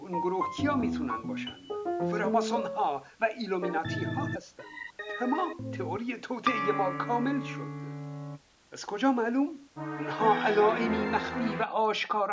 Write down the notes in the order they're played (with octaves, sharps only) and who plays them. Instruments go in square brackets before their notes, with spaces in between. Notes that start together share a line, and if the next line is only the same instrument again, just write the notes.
[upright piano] A#5
C6
G#1
E2
C#6
B2
F#7
G#4
F4
F3
A3
C#5
[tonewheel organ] D4 G4 A#4 D5
G#2 B2 D#3 E4 A5 A6
A#5 B5
G#4 D#5 A#6
A2 C4
[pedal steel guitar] D3 C#4 D6
[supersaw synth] D3 D#4
E3 B3 F#5 G5 G#6 A#6
F2 G#3 B3 F4 F#4
E2 C4 A#4 A5 C7
E3 B3 C4